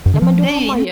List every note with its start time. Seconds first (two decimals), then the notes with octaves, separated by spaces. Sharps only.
0.06 F#2
0.14 D3
0.22 F3